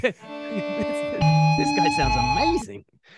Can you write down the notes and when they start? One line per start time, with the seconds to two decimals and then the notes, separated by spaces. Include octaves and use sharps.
0.22 A3 D4
1.22 D#3 G#5
1.58 D4
2.02 G#1 A3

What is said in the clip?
this, this guy sounds amazing.